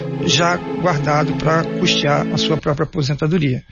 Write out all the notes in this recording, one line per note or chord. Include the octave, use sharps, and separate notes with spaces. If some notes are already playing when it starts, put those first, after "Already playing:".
Already playing: C#3 E3 C4 G#4
A4
E3 A3 C#4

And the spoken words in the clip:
já guardado para custear a sua própria aposentadoria.